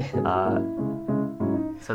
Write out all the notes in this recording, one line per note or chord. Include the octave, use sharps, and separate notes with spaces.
G#2 F#3 A#3 C#4 G#4
F#4
G#2 F#3 A#3 C#4 E4
C#3 G#3 C#4
C#3 G#3 C#4
G#2 F#3 C#4 E4
D#4